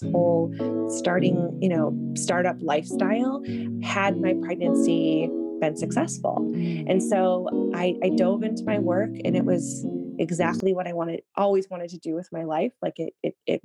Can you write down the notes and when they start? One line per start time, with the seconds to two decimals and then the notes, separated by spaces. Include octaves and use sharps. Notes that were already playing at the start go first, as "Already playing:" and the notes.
0.02 A2 E3 G#3 C#4
0.59 B3 E4 A4 C#5 E5
1.17 C#3 E3 G3 B3 D4
1.75 C#3 F#3 A#3 D#4
2.32 B2 F#3 B3
2.90 A#3 C#4 F#4
3.47 A2 F#3 A#3
4.05 F3 A3 C4 E4
4.63 A#3 C#4 E4 G#4 C#5
5.20 B3 E4 G#4
5.79 C3 F3 G#3
6.37 A#3 D#4 G#4
6.93 A#3 D#4 F#4
7.52 G#3 B3 D4 F#4 A#4
8.09 F#3 A#3 D#4
8.67 A#2 G3 C4 E4
9.24 C3 D#3 G3 A#3 C#4
9.82 F3 A3 C4 F4
10.39 A2 F3 A#3 D#4 G4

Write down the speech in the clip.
whole starting you know startup lifestyle had my pregnancy been successful mm. and so I, I dove into my work and it was exactly what i wanted always wanted to do with my life like it it, it